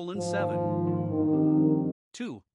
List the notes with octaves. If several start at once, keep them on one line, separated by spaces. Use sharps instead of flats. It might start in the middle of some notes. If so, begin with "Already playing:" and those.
G#2 F3
D#3 A#3 F4
G#2
D#3 A#3 F4
G2 D#3
F3 C4 G4
G2